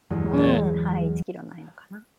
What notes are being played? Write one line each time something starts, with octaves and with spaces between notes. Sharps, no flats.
E2 G2 F#3 G#3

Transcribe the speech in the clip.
まあねはい1キロないのかな。